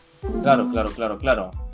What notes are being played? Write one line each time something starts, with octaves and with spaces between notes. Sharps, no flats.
G4
A3
F4
F#3
B3